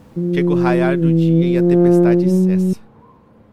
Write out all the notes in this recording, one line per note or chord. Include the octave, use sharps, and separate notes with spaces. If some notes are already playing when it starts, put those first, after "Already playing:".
F3
E3
F3
F#3